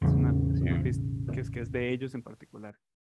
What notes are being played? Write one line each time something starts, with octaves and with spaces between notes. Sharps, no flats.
E1 A1 E2 C#3